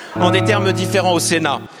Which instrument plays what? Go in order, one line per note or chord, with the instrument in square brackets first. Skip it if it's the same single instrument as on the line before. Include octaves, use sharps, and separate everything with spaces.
[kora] A2 F#3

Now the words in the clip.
en des termes différents au Sénat.